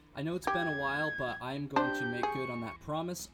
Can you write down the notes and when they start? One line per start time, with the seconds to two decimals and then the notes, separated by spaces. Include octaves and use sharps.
0.47 G4 G#6
1.76 D4 G4 C5 G6
2.23 G#4 C#6